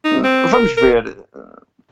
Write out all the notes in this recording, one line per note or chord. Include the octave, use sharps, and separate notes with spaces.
D#4
C4
A#4
A#4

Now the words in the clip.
vamos ver.